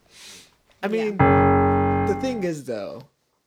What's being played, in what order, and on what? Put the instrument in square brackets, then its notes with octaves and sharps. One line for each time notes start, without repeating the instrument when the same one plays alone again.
[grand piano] F#1